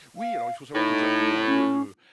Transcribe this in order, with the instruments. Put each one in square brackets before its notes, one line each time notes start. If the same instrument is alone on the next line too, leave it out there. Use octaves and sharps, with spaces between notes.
[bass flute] F5
[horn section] A2 [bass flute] D#4
[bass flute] C#4